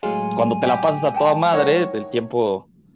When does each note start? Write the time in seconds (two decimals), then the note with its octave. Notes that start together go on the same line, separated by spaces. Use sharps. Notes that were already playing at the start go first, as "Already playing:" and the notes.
0.03 A2 F#3 G#3 F4 G#5
0.66 G4
1.14 F#5 G5 A5
1.53 D#4 E4 F#4 A#4 C#5